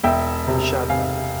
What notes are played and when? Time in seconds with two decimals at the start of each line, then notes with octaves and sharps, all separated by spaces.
0.04 E1 E5 G5
0.47 C3
0.90 C3 F5 G#5